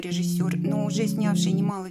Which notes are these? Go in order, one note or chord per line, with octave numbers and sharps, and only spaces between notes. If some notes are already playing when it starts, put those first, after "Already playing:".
F3
D3
C#4
G#3
F3
D3